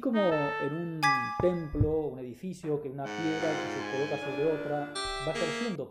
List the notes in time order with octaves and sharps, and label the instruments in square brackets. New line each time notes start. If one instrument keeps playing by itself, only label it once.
[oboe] D#4
A4
[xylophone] G#5 D6 G#6 B6
[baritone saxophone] G#2 [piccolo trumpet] F#5
[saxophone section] G3 C4 F4
[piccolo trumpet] G#5
[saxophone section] D#2 A#2 D4
[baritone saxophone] G4 [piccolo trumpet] E5
[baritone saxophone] A#3 [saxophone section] G#4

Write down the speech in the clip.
como en un templo, un edificio, que una piedra que se coloca sobre otra va ejerciendo